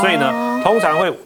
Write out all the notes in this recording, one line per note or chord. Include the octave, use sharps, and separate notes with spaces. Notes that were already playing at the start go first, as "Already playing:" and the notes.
Already playing: F5
D#5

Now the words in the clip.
所以呢，通常会